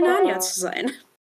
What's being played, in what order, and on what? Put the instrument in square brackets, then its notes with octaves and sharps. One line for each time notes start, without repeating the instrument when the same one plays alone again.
[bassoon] D#4
B3
F4
F#4
F#3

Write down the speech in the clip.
Narnia zu sein.